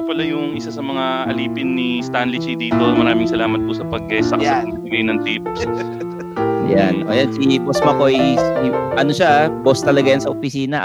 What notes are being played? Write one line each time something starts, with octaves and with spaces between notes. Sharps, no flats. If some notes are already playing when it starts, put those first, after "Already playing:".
Already playing: E4
E3
A#2
F3
A#2 E4
F3
C3
E3
A#2 E4
D4
E4
F3
A2
E3
E4
A#2 D4 F4
E4
F3 E4
A2 E4
D4 F4
F3
A4
A#4
A#2 F4 A4
F3
A2 G4 A#4
E3
A2
F3
D5
C3 A4 C5
E5
E3 D5 F5
C5 E5
C3 A#4 D5
A4 C5
F3 A#4 D5
A#2 G4 A#4
F4 A4
F3 E4 G4
D4 F4
A2 E4 G4
E4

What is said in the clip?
pala yung isa sa mga alipin ni Stanley Chi dito. Maraming salamat po sa pag-guest, saka sa pagbigay ng tips. Yan. O yan, si Boss Makoy, he- ano siya, boss talaga yan sa opisina,